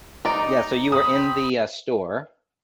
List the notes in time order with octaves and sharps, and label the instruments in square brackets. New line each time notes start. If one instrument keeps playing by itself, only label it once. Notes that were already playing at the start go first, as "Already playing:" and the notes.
[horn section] D#4 [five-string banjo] D5 D#5 [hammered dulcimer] A#5
[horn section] C4 B5 [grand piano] D#6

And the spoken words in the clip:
yeah. So you were in the uh, store.